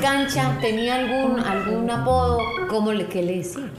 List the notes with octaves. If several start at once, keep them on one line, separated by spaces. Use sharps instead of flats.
G#6
C#3
B5
A#6
G#5
A#3
E5
F#3
C3
E2
C#6
F#4